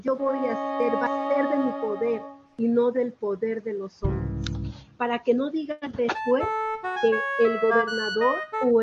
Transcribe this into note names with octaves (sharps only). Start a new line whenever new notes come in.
C#4 D#5
C2 G#2 C#3 E3
A5
A4
F#4
G#5
C#5
E5
A#3
F#6
D#5
A4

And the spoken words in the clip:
yo voy a hacer va a ser de mi poder y no del poder de los hombres. Para que no digan después que el gobernador o